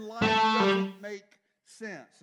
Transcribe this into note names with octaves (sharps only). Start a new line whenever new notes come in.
A3
G3